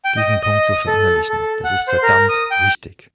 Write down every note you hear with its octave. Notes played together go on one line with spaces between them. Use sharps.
G5
D#5
D#5
D#6
A4
A4
F#5
C5
A#4
D#6
G5